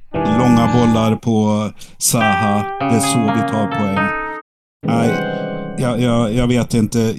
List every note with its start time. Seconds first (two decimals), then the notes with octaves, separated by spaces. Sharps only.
0.14 E1 D#3 E3 G3 D4 G#5
2.21 G4
2.80 C#3
3.03 G#4
3.28 A#3
3.71 A4
3.96 D#4
4.83 C3 D#3 E3 G#3 C4 C#4
5.04 G3 C5 F#5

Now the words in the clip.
Långa bollar på Saha. Det är så vi tar poäng. Nej, jag, jag, jag vet inte.